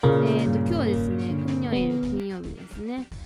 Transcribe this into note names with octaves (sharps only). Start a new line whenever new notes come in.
A#2 C#3 A#3
G2
A#3
D3
B3